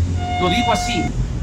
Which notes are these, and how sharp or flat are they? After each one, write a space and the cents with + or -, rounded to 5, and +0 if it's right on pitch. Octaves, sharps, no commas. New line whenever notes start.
F5 +45